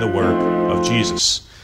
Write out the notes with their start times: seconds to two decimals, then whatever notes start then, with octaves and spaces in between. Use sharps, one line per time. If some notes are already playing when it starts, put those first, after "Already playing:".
Already playing: F3 F#6
0.19 A3 C4 D#4
0.47 F3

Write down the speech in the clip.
the work of Jesus.